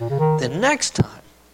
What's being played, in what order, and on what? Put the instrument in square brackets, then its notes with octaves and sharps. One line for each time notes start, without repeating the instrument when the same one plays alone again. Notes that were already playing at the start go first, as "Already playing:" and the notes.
[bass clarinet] A#2
C#3
D#3